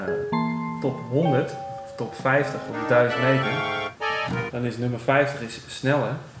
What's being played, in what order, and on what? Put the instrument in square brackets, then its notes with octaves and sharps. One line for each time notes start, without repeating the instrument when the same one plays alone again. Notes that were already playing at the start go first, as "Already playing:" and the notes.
[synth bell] G#4
E3 A#3 A5 C6 C7
C#5 G5
[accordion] G#3 C4
D#3 A#3 D4 D#4
C#3 A4 D5 E5 F#6
G#2 A3 F5 G5 C#6
A4 D5 D#5 G#5 A#5
G2 B3 F4 A#4